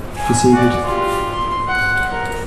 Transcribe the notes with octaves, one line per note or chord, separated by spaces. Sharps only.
G#5
F#4 D5
F4 G4
C6
F#5
A#4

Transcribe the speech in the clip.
gesegelt.